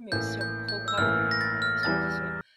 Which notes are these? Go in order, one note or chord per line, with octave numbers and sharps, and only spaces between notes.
A1 A2 E3 A#3 G6
G6
G6
E6
A1 A2 E3 A#3 F6
A#6
A6
F6
E2 E3 G3 A6